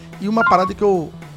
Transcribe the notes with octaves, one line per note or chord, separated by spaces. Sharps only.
F6
C6
C#6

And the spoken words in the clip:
E uma parada que eu